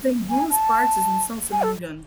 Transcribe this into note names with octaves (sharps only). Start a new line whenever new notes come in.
G#5
A5
G#5
A4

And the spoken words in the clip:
tem duas partes, não são, se eu não me engano.